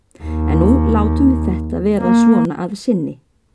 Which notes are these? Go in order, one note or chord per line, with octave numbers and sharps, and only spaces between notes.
D#2
A#3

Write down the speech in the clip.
En nú látum við þetta vera svona að sinni.